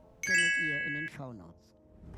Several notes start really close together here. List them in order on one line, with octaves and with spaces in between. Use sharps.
C#7 G#6 B6 E7 F#7